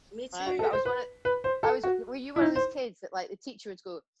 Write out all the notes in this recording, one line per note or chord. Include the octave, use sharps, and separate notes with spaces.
F#4
A4
C5
B4
B4
C5
A4
F#4
E4
D#4
C5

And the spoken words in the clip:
Me too. Uh, but I was one of I was were you one of those kids that like the teacher would go